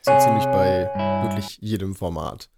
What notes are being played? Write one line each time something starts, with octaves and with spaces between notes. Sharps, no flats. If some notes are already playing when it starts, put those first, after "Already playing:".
C3 G#4 C#5 F#5 G#5
G2 E4